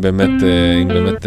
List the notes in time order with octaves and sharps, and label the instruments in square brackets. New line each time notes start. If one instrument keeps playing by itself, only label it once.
[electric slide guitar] C4
A3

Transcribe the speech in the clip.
באמת, אה, אם באמת